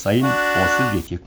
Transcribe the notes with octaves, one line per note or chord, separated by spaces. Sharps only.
D4 F#4